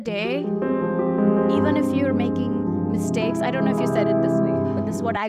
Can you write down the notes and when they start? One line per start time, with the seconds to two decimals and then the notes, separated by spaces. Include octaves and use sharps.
0.07 F3
0.25 G4
0.44 G#3
0.62 C4
0.81 F3
0.99 G4
1.18 G#3
1.36 C4
1.55 G2
1.74 G2
1.92 F3
2.11 G#3
2.30 G2
2.49 G2
2.67 F3
2.85 G#3
3.04 C3
3.22 E4
3.41 E3
3.60 G#3
3.78 C3
3.97 E4
4.16 E3
4.34 G#3
4.53 G2
4.72 G2
4.89 F3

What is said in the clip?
day, even if you're making mistakes, I don't know if you said it this way, but this is what I